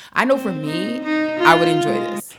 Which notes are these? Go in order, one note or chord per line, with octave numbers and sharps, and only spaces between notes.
C4
D#4
D#4
F4
G#3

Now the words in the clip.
I know for me, I would enjoy this.